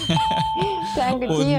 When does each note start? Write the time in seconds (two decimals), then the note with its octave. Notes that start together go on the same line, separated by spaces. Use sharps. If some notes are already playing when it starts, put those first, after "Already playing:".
Already playing: G7
0.16 A5